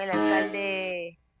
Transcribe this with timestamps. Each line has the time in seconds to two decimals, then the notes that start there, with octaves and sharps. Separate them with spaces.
0.13 G#2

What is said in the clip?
el alcalde